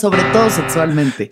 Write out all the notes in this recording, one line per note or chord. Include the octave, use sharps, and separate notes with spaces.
A1 C3 B6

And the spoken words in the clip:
sobre todo sexualmente.